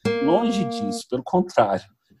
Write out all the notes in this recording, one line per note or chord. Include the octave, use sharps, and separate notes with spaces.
A#3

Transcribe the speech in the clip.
longe disso, pelo contrário.